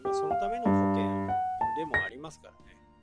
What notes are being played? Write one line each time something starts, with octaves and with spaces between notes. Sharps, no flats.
G4
F5
G2
F#5
A5
A#6